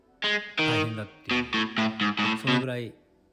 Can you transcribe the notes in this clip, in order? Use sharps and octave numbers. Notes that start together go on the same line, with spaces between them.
G#3
D#3
B2
A2
A2
G#2
G#2
A2
B2